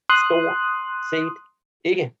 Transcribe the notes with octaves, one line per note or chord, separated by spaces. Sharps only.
C6 D#6 F#6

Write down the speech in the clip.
stort set ikke.